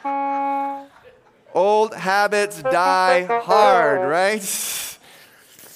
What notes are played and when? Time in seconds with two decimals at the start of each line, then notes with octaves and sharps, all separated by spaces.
0.05 C#4
2.65 C4
2.86 C#4
3.08 C4
3.30 A#3
3.50 A3
3.63 C4
3.73 A#3
3.83 A3
3.94 F#3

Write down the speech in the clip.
Old habits die hard, right?